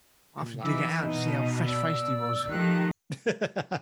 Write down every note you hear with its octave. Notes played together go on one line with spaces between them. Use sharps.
E3 D#4 D6 E6
B2 D#4 D#5
D5 E6
D#3 F3 A3 G4 D#5 F#6